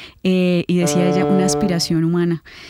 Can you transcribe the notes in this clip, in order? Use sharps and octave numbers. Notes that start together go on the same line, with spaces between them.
D3